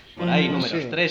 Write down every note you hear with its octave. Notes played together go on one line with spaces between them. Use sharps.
F3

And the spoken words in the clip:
Por ahí, Pues números